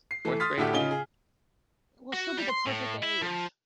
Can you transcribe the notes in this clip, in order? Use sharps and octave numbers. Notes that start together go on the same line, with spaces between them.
C7
E3 A3
C6 D#6 F6 A6 B6
A2 D3 A3 E4 F#4 G4
C#3 C#4 D#4 F4 F5 G7
G#4
F#4
G3
C6
A2
E4
F3